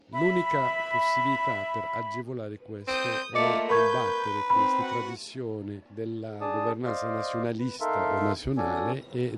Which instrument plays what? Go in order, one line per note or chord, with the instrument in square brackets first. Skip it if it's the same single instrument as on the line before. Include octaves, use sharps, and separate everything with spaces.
[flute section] E5 B5
[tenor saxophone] C4 [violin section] D#6 G6
[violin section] A3 A#3 F4 [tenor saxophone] D5 [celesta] D#5 D6 C#7
[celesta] A#4 C#6 G#6 [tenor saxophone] B4 [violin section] G6
[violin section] C4 D#4 [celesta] B5
[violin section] F#4 F#5
[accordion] D4 G#4 D5 A5 D#6
C5 D5 D#5 F5
B4
D#4 A4 A#4 E5 F5 C6
C#4 F#4 A4 D5 G#5